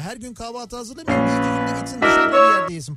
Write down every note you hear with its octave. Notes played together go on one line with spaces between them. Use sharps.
A#1 C#4 B4 C7
D4 E4 F#4 A#4 D#5 E6 B6
C#5 E6